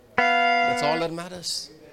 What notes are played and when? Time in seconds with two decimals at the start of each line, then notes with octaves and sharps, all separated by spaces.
0.18 B3 F5